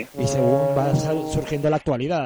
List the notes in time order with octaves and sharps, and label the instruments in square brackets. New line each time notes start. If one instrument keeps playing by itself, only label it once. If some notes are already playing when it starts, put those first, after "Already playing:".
[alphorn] C#3
D#3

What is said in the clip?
y según va surgiendo la actualidad.